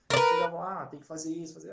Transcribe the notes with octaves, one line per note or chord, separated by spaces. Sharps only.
A#4 B4 D5